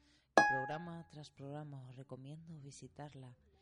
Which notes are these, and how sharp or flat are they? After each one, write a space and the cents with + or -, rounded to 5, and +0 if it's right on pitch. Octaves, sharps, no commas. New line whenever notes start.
G#5 +5